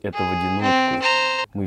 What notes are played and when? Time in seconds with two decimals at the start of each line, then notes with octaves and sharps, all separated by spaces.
0.13 G#4
0.61 C4
1.02 C5 A#5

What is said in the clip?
это в одиночку. Мы